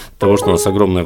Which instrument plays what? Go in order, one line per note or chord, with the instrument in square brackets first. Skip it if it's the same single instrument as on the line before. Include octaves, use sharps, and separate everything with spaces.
[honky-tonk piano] B4
B4
G#4